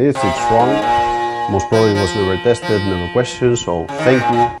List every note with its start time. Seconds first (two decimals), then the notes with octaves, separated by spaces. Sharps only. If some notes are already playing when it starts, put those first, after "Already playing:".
0.15 C3
0.36 A#2
0.59 G#2
0.82 A#2
1.72 F3
1.95 F3
2.62 F3
3.89 C#3
3.98 D#3
4.09 C3
4.21 A#2
4.33 A#2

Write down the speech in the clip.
is, it's wrong. Most probably was never tested, never questioned. So thank you